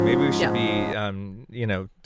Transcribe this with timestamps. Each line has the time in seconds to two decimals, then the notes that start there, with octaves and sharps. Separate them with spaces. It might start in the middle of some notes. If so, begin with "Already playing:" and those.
Already playing: G#2 F3 C#4